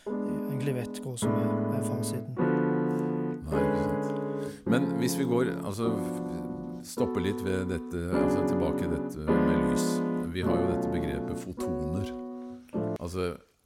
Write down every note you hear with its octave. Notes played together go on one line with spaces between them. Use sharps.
G#3 B3 D4
A2 G#3 B3 D4
D3 F3 B3 F#4
D3 G#3 C#4 G#4 B4
C#3 F3 A3
F3 B3 D4 F#4
B3 F#4 A4
C#3 F#3 B3 D4 G#4
F3 G#3 B3 D4
B2 F#3 A3 C#4 F4
B3 F#4 C#5
A2 F3 A3 D4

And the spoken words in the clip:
egentlig vet hva som er, er, fasiten. Nei, ikke sant. Men hvis vi går, altså stopper litt ved dette, altså tilbake dette med lys. Vi har jo dette begrepet fotoner. Altså